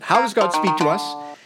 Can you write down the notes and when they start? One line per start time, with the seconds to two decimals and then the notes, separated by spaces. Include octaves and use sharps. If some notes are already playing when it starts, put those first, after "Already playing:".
0.15 A#3
0.41 F3
0.54 D#3
0.67 D#3
0.81 D3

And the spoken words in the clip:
How does God speak to us?